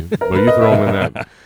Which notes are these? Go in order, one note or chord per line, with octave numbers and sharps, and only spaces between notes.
A#4
B4
D#5
E5